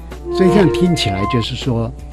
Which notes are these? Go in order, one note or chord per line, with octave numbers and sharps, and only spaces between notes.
F4
A#4
F4
F5
F5
C6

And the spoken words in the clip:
所以这样听起来就是说。